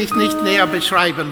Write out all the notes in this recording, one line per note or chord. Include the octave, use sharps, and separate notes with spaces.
D#4 D#6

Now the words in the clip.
ich nicht näher beschreiben,